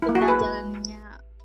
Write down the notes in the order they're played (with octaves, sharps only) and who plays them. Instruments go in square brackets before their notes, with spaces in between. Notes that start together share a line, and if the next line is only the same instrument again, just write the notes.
[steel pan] E4
A#3
F#4
G#4
B4